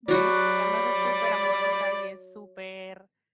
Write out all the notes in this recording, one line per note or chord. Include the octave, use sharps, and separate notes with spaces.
F#3 F#4 D5 B5